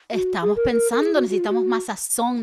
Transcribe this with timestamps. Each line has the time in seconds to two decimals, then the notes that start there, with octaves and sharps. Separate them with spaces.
0.13 F#4
0.42 G#4
0.56 A#4
0.72 A#4
0.92 A#4
1.01 G#4
1.15 F#4
1.30 F#4
1.39 F4
1.47 G#4
1.51 F#4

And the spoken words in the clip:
estamos pensando, necesitamos más sazón,